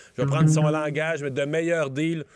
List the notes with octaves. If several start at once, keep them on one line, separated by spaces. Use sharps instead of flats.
C#3
D#3
D#3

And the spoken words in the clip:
je vais prendre son langage, mais de meilleurs deals?